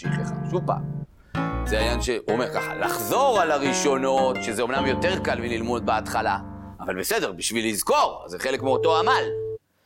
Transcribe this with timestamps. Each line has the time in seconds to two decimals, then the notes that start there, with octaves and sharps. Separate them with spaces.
0.04 C2 D3 F3 A3 G#6
1.35 A2 E3 C#4 B4
1.53 A#1
1.66 B3
1.79 G#3 D#4 G#5
2.29 D#3
2.57 C5
2.83 F4
3.13 G2
3.35 E4
3.65 F#3
4.17 G2
4.35 F5
4.75 D2 G2 C5 A5 F#7 G7
8.57 A2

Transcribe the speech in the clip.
שכחה. שוב פעם, זה העניין שהוא אומר ככה, לחזור על הראשונות, שזה אומנם יותר קל מללמוד בהתחלה, אבל בסדר, בשביל לזכור, זה חלק מאותו עמל,